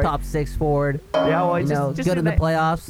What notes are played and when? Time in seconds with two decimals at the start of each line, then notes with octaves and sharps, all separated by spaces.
0.05 F#1
1.14 E3 C#4 D#5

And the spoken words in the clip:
Top six forward. Yeah, well, You just, know, just good in the playoffs.